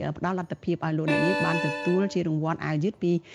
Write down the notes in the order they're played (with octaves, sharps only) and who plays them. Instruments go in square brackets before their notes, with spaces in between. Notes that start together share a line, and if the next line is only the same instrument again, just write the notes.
[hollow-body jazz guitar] D4 [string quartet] B4 A5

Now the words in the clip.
ផ្ដល់លទ្ធភាពឲ្យលោកអ្នកនាងបានទទួលជារង្វាន់អាវយឺតពី